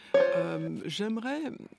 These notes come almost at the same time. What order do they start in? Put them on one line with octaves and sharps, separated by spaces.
C#5 F4 C5